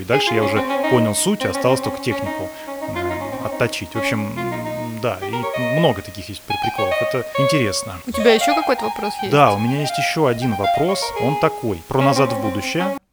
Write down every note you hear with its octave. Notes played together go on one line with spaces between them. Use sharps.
G#4
F4
C#4
C4
C#4
D#4
C4
C#4
C4
C#4
C#4
D#4
C#4
D#4
F4
D#4
C#4
C4
C#4
D#4
C#4
F4
D#4
D#4
G4
A#4
C#5
D#5
G#5
G5
C#5
D#5
C#5
C#5
D#5
G5
F5
G#5
G5
A#5
G#5
G5
G#5
G5
G#5
G#5
G5
D#5
G5
F5
D#5
G5
G5
F5
D#5
C#5
A#4
G#4
C#4
C4
C#4
C4
C#4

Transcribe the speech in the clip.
И дальше я уже понял суть, осталось только технику э, отточить. В общем, да, и много таких есть при- приколов. Это интересно. У тебя еще какой-то вопрос есть? Да, у меня есть еще один вопрос. Он такой. Про «Назад в будущее».